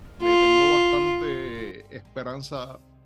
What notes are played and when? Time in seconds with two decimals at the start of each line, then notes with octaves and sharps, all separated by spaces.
0.22 F4